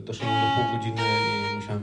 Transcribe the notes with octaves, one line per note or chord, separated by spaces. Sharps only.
C#4
A#4